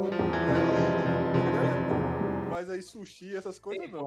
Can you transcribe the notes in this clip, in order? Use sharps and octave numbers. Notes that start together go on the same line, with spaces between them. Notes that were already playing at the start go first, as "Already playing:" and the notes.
Already playing: G3
F3
E2
E3
F1
F3
G#3
F1 G3
F1 F3
F1 F3
F1
E2
G3